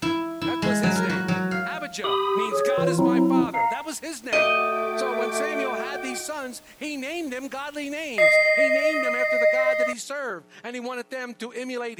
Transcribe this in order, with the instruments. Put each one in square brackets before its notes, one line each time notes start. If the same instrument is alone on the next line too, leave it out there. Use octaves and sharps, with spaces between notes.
[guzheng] E4
E4
G#3
F#3
A#4
F#4
F#3
F5
[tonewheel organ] G4 B5 D#6
[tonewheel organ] G#4 [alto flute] C#5
[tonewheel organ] E3 F4
[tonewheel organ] F#3 C4 E4 [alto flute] A#5
[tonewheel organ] F5 [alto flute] A#5
[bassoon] A3 [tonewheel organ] F#4 G5 D6 [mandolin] D#5
[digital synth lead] D#5 [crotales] C7